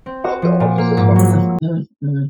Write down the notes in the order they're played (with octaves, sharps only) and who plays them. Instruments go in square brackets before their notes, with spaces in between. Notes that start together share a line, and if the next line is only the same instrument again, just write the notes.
[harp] C4
F#4
F3
A#2
A#3
G#2
F#3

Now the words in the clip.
of the officer's car. Mm-hmm.